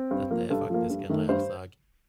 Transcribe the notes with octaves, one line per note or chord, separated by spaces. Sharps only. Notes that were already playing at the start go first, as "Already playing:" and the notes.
Already playing: C4
G2
F3 A#3
G2 A4
F3 A#3
G2
D#3 A3
G2 C5